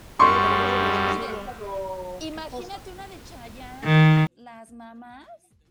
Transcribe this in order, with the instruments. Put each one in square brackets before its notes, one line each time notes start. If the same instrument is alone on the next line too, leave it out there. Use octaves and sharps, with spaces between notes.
[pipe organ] F#2 G3 [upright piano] C6 C#6
[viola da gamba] D#3